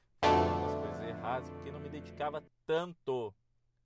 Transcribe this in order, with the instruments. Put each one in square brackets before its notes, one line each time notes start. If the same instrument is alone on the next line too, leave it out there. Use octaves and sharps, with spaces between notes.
[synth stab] F2 B2 D3 A3 D4